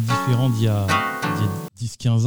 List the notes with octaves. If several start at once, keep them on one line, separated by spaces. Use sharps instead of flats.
F#3 C#4 A4
A3 C4 F#4 B4 D#5 F5
D3 E3 F#3 A3 D4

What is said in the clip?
différent d'il y a, d'il y a 10-15